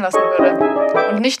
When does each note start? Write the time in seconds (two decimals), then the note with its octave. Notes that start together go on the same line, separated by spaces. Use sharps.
0.13 G4 A4 C#5 D#5 C#6
0.39 C#4 D4 E4 G4 C5 D#5
0.60 D#4 G#4 E5 G#5
0.76 D5 D#5
0.94 A4 B4 E5 G5 D6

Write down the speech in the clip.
lassen würde. Und nicht